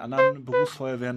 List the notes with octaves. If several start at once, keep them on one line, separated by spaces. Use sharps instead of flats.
C5
B4